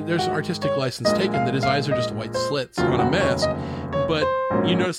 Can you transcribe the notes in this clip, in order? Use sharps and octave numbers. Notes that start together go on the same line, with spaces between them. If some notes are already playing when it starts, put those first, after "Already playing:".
Already playing: G#2 D#3 G#3
F#4
C#5
A#1 A#2 G#3 D#5
F5
F5
D#5
C5
F1 D#2 C#3 F#3 F4
F#4
C#5
D#5
C#5
C5
A#1 G#2 F#3 A#3 C#4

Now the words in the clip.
there's artistic license taken that his eyes are just white slits on a mask, but you notice